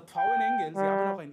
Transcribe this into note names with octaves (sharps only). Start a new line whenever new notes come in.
G5
G3